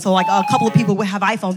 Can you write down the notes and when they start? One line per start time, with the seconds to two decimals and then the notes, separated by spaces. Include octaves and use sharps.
0.18 A5
0.44 G#5
0.67 C#3